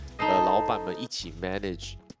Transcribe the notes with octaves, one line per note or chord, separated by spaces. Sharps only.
D#4 A4 C5 D#5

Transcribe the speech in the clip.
呃老板们一起 manage